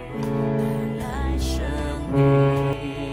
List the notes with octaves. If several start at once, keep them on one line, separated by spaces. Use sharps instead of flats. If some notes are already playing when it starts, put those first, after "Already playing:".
C#3 A3
C2
C#3